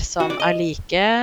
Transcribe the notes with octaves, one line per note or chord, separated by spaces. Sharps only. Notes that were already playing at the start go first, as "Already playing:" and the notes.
F#4
D5
D#5